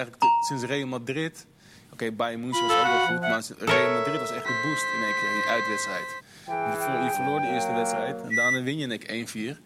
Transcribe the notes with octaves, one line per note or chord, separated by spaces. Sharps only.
A#5
F4 B5
A4 F5
F#4 F#5
F3
E5 F#5
A4 A#4 C#5 E5
C5 B6
E3 G#4 G5
G5
G2
F#3 A#3
B6